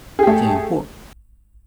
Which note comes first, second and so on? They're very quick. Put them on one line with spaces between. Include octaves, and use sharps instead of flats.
G#4 G4 A3